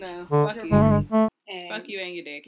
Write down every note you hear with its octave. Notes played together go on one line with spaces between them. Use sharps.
D3
G1 G2 D3 G#3
A3
G#3
A3